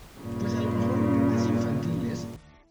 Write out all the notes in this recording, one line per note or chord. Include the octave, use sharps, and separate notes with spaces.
G2 A#2 C#3